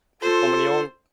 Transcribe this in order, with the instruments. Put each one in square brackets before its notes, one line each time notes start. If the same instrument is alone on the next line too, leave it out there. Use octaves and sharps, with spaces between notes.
[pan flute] F4 [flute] A4 [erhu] C5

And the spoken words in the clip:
die Kommunion,